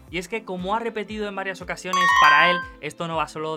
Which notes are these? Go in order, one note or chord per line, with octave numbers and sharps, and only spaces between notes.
C#6
A#6
B5
C6
G6